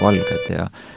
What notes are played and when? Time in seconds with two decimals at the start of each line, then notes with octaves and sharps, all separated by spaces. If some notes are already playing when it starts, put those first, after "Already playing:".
Already playing: D5
0.15 B4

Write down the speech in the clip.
valged ja